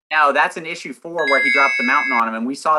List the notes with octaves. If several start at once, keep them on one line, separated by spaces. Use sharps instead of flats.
G#6
C7
G#6
C#7
E7